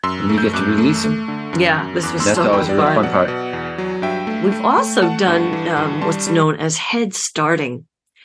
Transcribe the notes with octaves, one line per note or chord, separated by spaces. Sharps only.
F#2 C6 E6
A3
E6 G6
F#2 D6 F#6
A3
A3
D3
F#2
F#2
E2 D6 F#6
C6 E6
E2
A5 C6
E2 G5 B5
D5
F#3
E5
B2 D5 F#5
B2
E2
F#3
G2 E5 G5
A3
A3
A3
A3 F#5 A5
G2
E3
G2
G3 A5 C6
G3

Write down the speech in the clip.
and we get to release them. Yeah, this was That's so always a real fun. fun part. We've also done um, what's known as head starting.